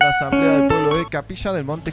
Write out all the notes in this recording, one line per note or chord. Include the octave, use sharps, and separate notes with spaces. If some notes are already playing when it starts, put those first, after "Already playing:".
F#5
C#4
A4
C#6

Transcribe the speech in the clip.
la Asamblea del Pueblo de Capilla del Monte.